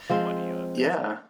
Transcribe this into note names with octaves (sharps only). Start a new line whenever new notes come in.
F3 G#3 C4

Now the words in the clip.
money out of it. Yeah.